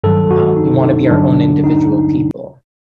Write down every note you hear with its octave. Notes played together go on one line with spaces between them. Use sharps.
G2 D#3 F#3 A4
F#4
D#4
D4
D#4
G2 D3 F#3 D4
D#4